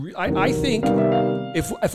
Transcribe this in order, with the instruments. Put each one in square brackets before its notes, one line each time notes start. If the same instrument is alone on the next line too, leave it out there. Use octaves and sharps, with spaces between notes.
[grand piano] E2 C3 D#3 F#3
C3 D#3 G3 B3 F5
E5
F5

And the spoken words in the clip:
I, I think if if